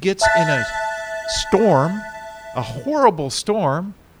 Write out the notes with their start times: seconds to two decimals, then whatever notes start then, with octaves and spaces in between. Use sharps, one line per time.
0.21 E5 A5 F#6 A6 B6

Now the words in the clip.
gets in a storm, a horrible storm.